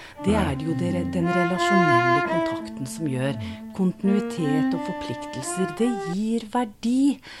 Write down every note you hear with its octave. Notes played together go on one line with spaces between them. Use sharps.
D4
C4
F4
F4
E4
A3
A#3
C4
D4
F4
G4